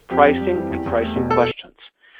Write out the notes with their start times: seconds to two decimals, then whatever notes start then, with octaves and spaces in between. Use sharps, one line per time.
0.11 F2 G4
0.26 F2
0.41 G3
0.56 E3
0.71 E2
0.86 E2
1.01 A3
1.15 B2
1.31 A4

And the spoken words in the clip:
pricing and pricing questions.